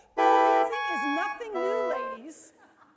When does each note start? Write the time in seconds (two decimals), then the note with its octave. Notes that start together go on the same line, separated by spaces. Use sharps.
0.18 E4 G4 A4 B4 E5 B5
0.72 G#5 C#6
1.54 B3 E5
1.92 C5